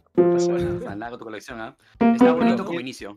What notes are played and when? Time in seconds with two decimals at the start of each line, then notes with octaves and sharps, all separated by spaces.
0.18 F3
2.01 A#3
2.21 B3
2.41 A#3